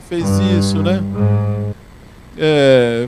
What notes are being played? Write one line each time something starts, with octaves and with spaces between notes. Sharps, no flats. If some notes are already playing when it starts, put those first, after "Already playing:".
G2
G#2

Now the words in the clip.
fez isso, né? É,